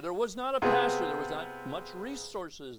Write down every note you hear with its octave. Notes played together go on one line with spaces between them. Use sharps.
C3 B3 C4 F4 G#4